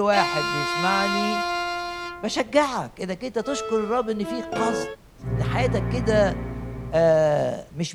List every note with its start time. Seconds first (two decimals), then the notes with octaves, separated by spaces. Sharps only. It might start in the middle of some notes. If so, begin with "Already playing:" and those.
0.13 F4 F5
3.40 A4 E5
4.21 E4
4.52 E2 A4 C#5 F5
5.20 A#1 C3